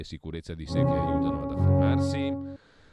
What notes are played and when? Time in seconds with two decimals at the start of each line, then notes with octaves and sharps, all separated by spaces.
0.72 E2 C3 C#4
1.55 F#2 C#3 C#4